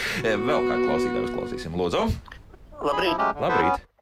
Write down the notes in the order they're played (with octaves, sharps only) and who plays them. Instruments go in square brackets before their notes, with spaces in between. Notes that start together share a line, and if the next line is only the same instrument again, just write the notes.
[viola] B3 F#4
[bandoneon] F2 G#4 B5
F3 E4
F#3 G#3 A3 C#4 G4
D3
B3 E4 A4 B4 C5 E5
B3 C#4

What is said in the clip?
E, Vēl kādu klausītāju uzklausīsim, Lūdzu. Labrīt! Labrīt!